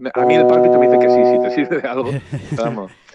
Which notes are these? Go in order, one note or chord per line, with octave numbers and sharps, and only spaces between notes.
B2